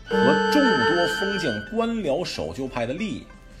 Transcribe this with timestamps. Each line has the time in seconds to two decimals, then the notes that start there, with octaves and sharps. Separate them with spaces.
0.11 G3 A4 A#4 F#6 G6